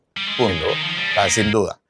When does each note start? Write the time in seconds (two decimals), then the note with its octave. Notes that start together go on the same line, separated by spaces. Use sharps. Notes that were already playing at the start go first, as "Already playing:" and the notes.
0.17 G3
0.27 G#3
0.69 D#3
0.83 F3
0.97 G3
1.11 G#3
1.24 A#3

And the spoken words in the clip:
Punto. duda. O sea, sin duda.